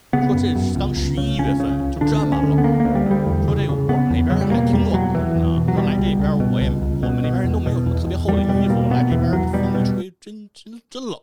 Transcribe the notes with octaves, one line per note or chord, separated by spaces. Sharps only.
C#3 B3
F#2
F#2
C#2
C#2
C#3
C#2 C#4
C#3
C#2
D3 D4
D2
C#4
D3
B3
D3 A#3
A#3
D2
G3
D2 G3
E2
C#3
C#3
C#3 B3
E2
C#3 F#3
G3
B2 A#3
E2 G3
B2 F#3
E2 E3
E2
B2
F#3
B2 G3
C#2
C#2
B2
C#2
C#2
B2
B2
E2
B2
E2
E2
E2 G3
B2 G3
B2 A#3
B2 B3
E2 E3
E2 F#3
B2 G3
B2